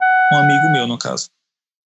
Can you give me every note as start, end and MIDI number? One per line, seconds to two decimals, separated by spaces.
0.02 0.80 78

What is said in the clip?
Um amigo meu, no caso.